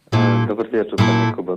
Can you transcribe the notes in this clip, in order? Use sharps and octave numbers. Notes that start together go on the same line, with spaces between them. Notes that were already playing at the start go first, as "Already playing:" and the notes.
A#2 A3 E4 A4
A#2 A3 E4 A4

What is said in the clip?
Dobry wieczór, panie Kubo.